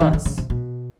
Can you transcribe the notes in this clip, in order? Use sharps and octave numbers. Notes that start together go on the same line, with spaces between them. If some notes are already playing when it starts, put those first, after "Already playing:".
D#3
D3
C#3
C3
B2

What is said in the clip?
us